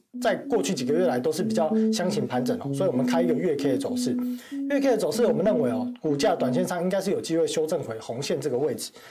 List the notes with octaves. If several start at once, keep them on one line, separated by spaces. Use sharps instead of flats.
B3
C#4
B3
A3
A3
G#3
B3
C#3
B3
C#4
B3
C#4
A3
B3
C#4
B3